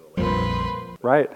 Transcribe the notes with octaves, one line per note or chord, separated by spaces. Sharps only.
A#1 F2 F3 G3 A#3 B4 C5 C6